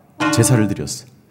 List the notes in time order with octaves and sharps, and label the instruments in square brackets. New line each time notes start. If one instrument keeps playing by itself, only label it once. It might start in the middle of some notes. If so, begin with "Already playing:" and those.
[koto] D3 F4 F#4 [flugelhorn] D4 [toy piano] D#4